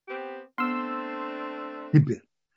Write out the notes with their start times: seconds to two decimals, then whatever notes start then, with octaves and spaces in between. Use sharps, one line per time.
0.08 B3 C4 G4
0.58 A3 B3 C4 D4 C6 E6